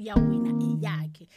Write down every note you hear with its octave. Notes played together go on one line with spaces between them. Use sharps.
D#3 A#3 C4